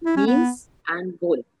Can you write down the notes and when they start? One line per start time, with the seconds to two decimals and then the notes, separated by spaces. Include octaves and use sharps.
0.06 E4
0.16 C#4
0.27 B3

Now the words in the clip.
मीन्स एंड गोल